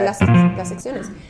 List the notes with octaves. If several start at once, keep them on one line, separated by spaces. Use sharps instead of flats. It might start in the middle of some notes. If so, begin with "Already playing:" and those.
F#2
A#2
F3